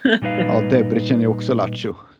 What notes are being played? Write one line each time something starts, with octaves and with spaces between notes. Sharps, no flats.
A#2 G3 D#4 B4 F5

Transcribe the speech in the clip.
ja, Debrecen är också Lattjo.